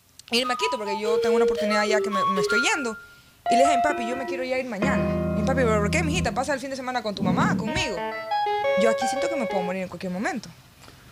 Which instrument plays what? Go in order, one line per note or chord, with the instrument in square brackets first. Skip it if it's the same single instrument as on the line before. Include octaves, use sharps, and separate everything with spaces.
[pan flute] D#6
B5
A5
A#4
A#4
D#5
E6
G4
C#6
G#4
F6
[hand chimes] F5
E6
F4
F4
[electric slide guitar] E2 G3 F4 D#5
[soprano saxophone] D#4
A3
E5
G#5
G#4
C#5
G5
C#5
G#4